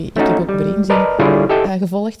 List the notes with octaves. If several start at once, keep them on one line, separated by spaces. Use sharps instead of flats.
A3 C#4 D#4 F#4
G3
A#4 B4 D5 D#5 A5 A#5
D3 G3 E4 F4 G#4 C#5
G4 A4 D#5 E5 G5 A5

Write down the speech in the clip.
Ik heb ook Brain Gym uh, gevolgd.